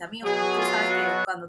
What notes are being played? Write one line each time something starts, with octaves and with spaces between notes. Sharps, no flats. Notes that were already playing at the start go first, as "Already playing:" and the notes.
B2 F#3 G#4
F4
F#4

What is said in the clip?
amigos como tú saben que cuando